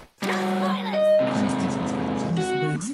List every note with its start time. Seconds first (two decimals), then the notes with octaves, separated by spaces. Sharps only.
0.23 G3 F#4
0.94 D#5
1.20 G#2 C3
2.38 F#4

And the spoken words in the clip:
No spoilers! Kevin Spacey is Keyser Söze. Luke's what?